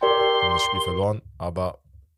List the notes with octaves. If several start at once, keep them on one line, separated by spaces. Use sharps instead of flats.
G4 A#4 D5 G5 C6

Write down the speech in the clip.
Haben das Spiel verloren, aber